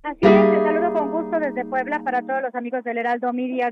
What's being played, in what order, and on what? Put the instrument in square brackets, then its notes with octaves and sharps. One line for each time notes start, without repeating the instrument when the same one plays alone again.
[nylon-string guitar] G3 A#3 D#4 G#4 E5 F5